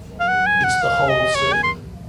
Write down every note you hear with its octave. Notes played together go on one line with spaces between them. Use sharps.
F5
F#5
G#5
F#5
F5
D#5
C#5
G#5
C6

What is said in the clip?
it's the whole sea.